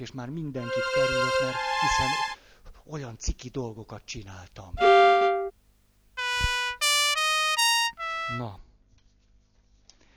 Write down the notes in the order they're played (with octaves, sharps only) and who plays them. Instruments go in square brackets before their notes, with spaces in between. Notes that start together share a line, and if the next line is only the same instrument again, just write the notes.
[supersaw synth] C5 F6
G#5 A5 C6
[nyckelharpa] G4 F5
[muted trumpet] B4
D5
D#5
A#5
E5